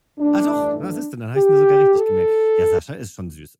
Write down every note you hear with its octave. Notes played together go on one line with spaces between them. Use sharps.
G2 E3 A3 D4
D4
G4
A4